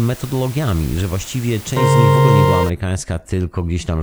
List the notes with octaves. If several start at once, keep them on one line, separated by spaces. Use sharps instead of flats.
C#3 A#4 C5